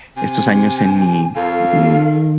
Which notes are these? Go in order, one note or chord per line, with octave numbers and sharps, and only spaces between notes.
C3 G#5
F2 A4 F5